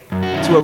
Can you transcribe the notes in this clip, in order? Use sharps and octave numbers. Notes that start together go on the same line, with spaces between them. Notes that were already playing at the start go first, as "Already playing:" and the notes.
F#2
F#4
D#3 C#4 E4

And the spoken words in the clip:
to what